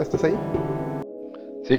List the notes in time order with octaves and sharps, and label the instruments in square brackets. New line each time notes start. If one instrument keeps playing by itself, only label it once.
[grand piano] G3 [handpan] G4
[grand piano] D3
E3
[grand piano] D3 [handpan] G4
[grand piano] C3